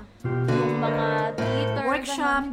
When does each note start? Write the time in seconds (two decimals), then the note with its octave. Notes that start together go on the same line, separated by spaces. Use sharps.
0.24 B2 F4 G4
0.48 D3 B3 F#4
0.84 A#4 C5 D#5
1.38 A2 A4 A#4 C5 E5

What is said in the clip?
Yung mga theater, Workshop, ganun.